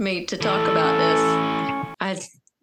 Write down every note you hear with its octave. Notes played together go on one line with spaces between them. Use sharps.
E3 A3 A4
C#4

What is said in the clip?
me to talk about this, I